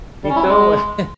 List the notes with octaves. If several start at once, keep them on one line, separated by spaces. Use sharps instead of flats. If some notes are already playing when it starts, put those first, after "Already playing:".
G3
C#4
E4
C4
G#3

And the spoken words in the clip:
Então,